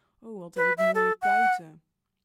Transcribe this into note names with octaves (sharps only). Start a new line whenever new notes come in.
B4
E5
A4
F#5